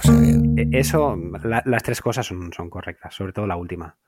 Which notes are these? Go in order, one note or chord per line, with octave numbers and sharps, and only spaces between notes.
D2 A#3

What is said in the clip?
sea que... E, eso, las tres cosas son, son, correctas, sobre todo la última.